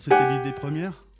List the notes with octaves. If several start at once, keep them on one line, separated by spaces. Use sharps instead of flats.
G4 F#5 G#5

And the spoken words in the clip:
C'était l'idée première?